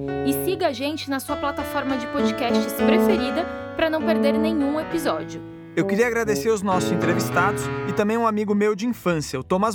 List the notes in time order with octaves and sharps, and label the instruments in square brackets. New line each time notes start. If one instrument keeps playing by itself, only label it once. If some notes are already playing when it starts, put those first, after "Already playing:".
Already playing: [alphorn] C#3
[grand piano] F#4
E4
D4
D4
[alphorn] A3 [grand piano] E4
[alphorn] A3 [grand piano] C#4
[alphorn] A3 [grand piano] B3
[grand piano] C#4
B3
C#4
[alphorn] A3 [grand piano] D4
[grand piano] C#4
B3
F#3
E3
[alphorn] G3
C#3
[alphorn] A2 [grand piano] C#3
[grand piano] B2
C#3
C#3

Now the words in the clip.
E siga a gente na sua plataforma de podcasts preferida para não perder nenhum episódio. Eu queria agradecer os nossos entrevistados e também um amigo meu de infância, o Thomas